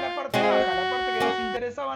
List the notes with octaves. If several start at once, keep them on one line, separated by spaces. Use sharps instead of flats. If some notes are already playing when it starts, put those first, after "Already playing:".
Already playing: F4
G#3 C4 F#4
G#4
F#4
A#3 C#4